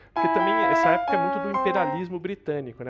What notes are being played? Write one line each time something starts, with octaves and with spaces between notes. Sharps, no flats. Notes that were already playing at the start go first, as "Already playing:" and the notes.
E4 G#5
G5
F5
E5
F5
C#4 G#5
C4 C6
A#5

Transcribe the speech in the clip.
Porque também essa época é muito do imperialismo britânico, né?